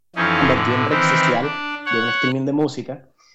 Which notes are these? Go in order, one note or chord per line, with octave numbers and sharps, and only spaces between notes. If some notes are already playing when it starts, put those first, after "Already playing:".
F2 E3 F3 C#4 D#4
A2 D3
D#3 E3 C4 E4
D4
C#5 F#5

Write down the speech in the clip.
convertido en red social de un streaming de música.